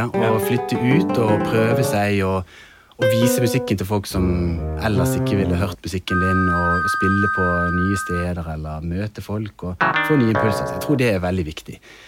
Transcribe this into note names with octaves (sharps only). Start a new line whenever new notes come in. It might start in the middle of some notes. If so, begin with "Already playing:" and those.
G3
F5
G#4
B3
A3
G2
C4
E3
C4
C#4
C#3
D4
C5
B3
C#2
D#2
C3
F2
D#6 G6
A2 C#3 E3 F#3
D#3 D4
B1 C#3